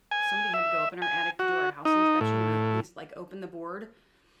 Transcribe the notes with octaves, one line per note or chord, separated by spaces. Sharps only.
G#5
E5
G#5
F#4
D#4
A2